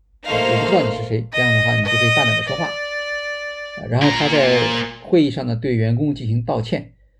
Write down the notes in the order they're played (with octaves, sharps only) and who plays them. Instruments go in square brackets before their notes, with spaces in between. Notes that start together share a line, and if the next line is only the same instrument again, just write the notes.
[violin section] A3 A#3 D#4 C5 F5
[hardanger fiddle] D#5
D#5
D5
[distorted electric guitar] A#2 A#5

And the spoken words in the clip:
啊，我不知道你是谁，这样的话你就可以大胆的说话。啊，然后他在会议上呢对员工进行道歉，